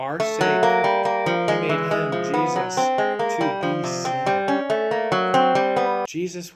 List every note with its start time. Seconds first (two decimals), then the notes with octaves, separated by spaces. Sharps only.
0.20 A3
0.41 F#3
0.63 A#3
0.84 G3
1.05 A#3
1.26 F3
1.48 G#3
1.69 E3
1.91 G#3
2.12 F3
2.34 B3
2.56 F#3
2.77 C4
2.98 G#3
3.19 A#3
3.41 G3
3.63 F3
3.84 C3
4.05 C4
4.26 G3
4.48 C#4
4.70 A3
4.91 A#3
5.12 F#3
5.34 C4
5.55 G3
5.76 B3